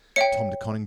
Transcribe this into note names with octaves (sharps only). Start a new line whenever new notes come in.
C#5 E5 G5 C#7